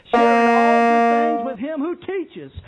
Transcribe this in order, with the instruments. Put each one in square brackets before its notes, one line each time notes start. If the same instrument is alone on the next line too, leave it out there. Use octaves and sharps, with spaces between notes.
[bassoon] A#3